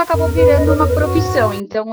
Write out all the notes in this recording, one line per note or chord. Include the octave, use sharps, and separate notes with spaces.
F#2 A#4
E2
F#2 B4
C#5
E2 B4 D#5
A#4 C#5
F#2
A#4 C#5
E2 B4
F#2 F#4
G#2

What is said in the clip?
acabou virando uma profissão. Então,